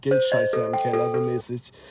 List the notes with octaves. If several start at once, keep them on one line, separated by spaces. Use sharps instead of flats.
C5
D#5
A4
G5
A4
A4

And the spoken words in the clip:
Geldscheißer im Keller, so mäßig.